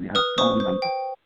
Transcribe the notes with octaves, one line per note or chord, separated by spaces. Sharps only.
B4 D#6 F6
C5 C#6 D#6
C5
G5